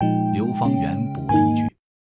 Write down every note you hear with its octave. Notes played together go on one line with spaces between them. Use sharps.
A#2 F3 G#3 D#4 G5
C#3 G#3 C#4
G#2 D#3 A#3 D#4 G#5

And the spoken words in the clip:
刘方圆补了一句